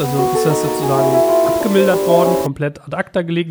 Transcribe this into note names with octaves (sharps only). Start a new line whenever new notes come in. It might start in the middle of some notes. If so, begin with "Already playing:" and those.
B3
F#4
A4
D#4
A#3
G#4
E4
E4
F4
F4
D4
C5
G3
E4
C#4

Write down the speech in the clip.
Also ist das sozusagen abgemildert worden, komplett ad acta gelegt?